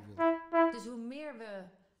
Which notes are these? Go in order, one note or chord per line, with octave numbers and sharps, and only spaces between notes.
E4
E4